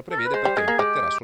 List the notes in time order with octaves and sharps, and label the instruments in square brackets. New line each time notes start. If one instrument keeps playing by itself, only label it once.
[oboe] A4
A#4
B4
[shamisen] G#3 [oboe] C5
[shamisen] G3
[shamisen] G#3 [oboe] G#4
[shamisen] A#3
[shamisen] G#3 [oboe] G4